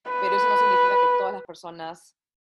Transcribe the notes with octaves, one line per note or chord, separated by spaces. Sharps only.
B4